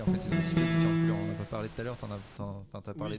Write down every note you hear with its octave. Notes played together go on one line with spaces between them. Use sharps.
F#3
E3
E3